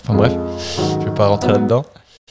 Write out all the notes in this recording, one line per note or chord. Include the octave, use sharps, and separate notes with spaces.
F2 F3 G#3
G#2 D#3 F#3
G#2 F#3 B3